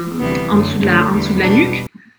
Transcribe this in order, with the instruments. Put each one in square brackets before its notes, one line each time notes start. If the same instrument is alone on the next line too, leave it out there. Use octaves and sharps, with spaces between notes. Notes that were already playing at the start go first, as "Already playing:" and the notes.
[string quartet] D2 C3 E3 G3 B3
F#2 D3 A3
F#2 D3 F#3 A3
E2 D3 G3
B2 G3 D4